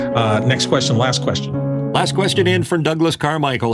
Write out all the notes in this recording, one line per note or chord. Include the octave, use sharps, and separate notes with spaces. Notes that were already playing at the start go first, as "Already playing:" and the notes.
Already playing: B2 C#4
A3
B2
F#3
C#3 C#4
B3
C#3
G#3
C#3 C#4
A3
C#3
F#3
A2